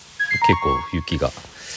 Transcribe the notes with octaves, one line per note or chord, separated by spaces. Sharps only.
G#6
C7
A#5
C#6